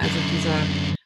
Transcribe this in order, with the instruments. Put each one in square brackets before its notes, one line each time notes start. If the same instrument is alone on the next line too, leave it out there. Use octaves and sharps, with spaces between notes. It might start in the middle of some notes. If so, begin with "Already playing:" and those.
[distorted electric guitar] F#2 D3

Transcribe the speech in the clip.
Also dieser